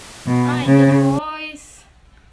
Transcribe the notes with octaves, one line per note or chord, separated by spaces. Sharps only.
B2
C#3